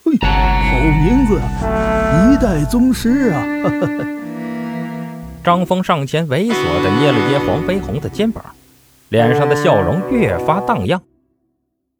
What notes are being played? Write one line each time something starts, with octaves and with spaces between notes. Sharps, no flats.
G1 C2 F#5 A5 A#5 F#6
B1 F2 A3
D4
E3 A#3
D3 E3 B3 F#4
D3
B2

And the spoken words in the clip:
好名字啊，一代宗师啊！张峰上前猥琐的捏了捏黄飞鸿的肩膀，脸上的笑容越发荡漾。